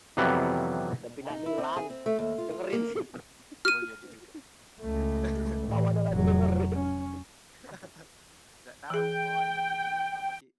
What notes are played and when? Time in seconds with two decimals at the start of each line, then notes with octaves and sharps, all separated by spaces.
0.17 F2 C3 E3 F#3 G3 B3
1.30 D#4
1.46 E4
1.58 C4
1.76 G#4
1.90 C4
2.06 A3
2.19 D#2
2.38 F4
2.51 F4
2.73 A#3
3.65 F6 D#7
4.82 C#2 A3
5.66 A2 E3
6.11 F1 F#3
6.74 C#4
8.90 E3 G#4 G5